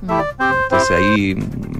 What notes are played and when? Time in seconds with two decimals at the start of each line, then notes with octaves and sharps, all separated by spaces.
0.08 A3 E4 G4 E5
0.19 D5
0.39 C4 G4 C5
0.71 C4 E4 G4 C5